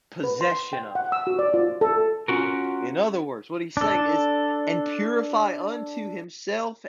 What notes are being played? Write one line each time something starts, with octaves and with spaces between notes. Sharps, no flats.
B4
C6
G5
F#5
E6
F#4
D5
F4
A4
C#4 F4 F#4 A#4
D4 A4